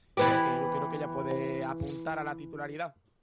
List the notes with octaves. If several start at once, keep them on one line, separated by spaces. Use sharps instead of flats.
E3 B3 G4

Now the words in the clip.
y que yo creo que ya puede apuntar a la titularidad.